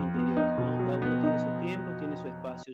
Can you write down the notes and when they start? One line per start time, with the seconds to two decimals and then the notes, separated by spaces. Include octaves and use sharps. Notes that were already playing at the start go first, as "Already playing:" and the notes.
Already playing: F2
0.14 B3
0.37 D#4
0.58 B2
0.79 F#3
1.02 B3
1.23 D#4